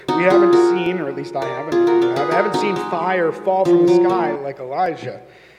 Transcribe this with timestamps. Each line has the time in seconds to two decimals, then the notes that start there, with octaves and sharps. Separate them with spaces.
0.08 D#4 F#4
0.30 F4 G#4
0.53 F#4 A#4
1.42 A#4 D5
1.72 F4 G#4
1.87 F#4 A#4
2.02 A#4 D5
2.16 G#4 B4
2.31 F#4 A#4
2.54 D#4 F#4
2.76 G#3
3.65 F3
3.88 F#3
4.09 A#3